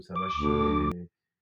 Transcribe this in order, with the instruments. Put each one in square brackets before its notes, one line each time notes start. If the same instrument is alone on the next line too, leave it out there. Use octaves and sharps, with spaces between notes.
[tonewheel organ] D6
[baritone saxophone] D2